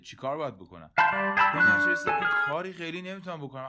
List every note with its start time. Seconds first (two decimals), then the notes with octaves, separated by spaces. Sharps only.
0.98 F5 A5 B5 C6 G6
1.12 G3 D5
1.37 G#4 G5 A5 B5 E6
1.56 D4 C#6 F#6
2.07 A4 G#5
2.22 G#4 F6